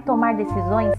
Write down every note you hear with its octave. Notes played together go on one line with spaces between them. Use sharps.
D4
F4
D5